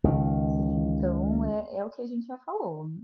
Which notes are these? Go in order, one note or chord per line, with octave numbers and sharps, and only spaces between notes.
C#2 D#3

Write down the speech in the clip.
Sim, então é, é o que a gente já falou.